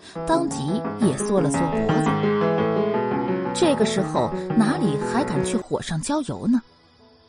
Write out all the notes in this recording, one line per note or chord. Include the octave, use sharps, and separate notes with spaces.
E3
C#3
D#2
E3
G#2
G#1
G#3
C#3
E2
A3
D#3
G#2
G#3
E3
A2
G#3
B2
C#2
F#3
B2
E2
A3
D#3
E2
F#3
D#3
E2
G#3
B2
B1
F#3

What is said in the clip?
当即也缩了缩脖子。这个时候哪里还敢去火上浇油呢？